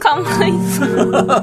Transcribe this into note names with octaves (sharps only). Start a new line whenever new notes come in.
A#2 D3 D6
F#3 A3 A#3 G4
A3 F#4 G#4 A#4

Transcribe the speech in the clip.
かわいそう。